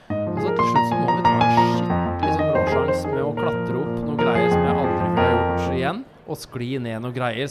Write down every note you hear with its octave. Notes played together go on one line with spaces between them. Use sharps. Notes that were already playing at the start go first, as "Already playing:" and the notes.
G#2 D#5
F3
G#4
F3
A#4
A#2 C6
A#2 A#5
F3 G#5
F3 A#5
A#2 A#5
A#2 G#5
F3 A#5
F3
F2
F2
D#3 G#5
D#3 D#5
F2 C5
G#4
F2 A#4
D#3 C5
D#3 G#4
A#4
A#2
A#2 A#4
F3
F3
A#2
A#2
F3 A#4
F3 G#4
F2
F2
F3
F3
F2 A#4
F2
F3
F3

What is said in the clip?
Og så til slutt så må vi ta en skikkelig sånn råsjans med å klatre opp noen greier som jeg aldri ville ha gjort igjen, og skli ned noen greier